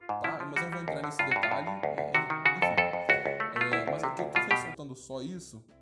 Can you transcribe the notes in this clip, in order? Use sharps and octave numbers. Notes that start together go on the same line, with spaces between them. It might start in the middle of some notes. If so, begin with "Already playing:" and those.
Already playing: F4
G#2
F3 E4
F3
G3 F#4
G3
D#2
D3
G2 F4
G2 F#4
F4
G2
G2
D2
D2
C3 F#4
D#3
C#3 F#4
F2 A4
F2 A4
F2
C#2 F#4
C#2
A3
A3 F4
D2 E4
D2
C3
D2
B2 F4
B2 G4